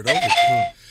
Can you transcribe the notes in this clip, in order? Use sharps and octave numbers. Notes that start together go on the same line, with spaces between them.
E5
F#5
F5
A5
F5